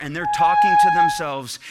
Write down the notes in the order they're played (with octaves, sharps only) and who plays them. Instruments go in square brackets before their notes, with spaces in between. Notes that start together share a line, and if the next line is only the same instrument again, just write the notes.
[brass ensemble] G#5